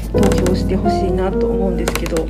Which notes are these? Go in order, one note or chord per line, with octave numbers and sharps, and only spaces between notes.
F#2 D#3 G#3 B3 B4
F4 F5
F#4
A#3 A#4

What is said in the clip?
投票してほしいなと思うんですけど。